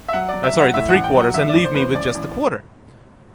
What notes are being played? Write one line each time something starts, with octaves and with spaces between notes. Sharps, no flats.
E5
F#3 F#5
D5
F#3
E5
F#3
F#5
A2 E5
A1 F#5
G5
F#3 F#5
A1 E5
A1 D5
C5
A1 B4
C5
A1 D5
A1